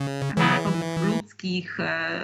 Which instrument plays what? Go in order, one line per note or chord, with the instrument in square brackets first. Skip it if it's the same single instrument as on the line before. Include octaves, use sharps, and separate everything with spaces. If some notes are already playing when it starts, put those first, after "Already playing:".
Already playing: [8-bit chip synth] C#3
[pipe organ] C#3 F#3 B3 E4 [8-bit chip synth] E3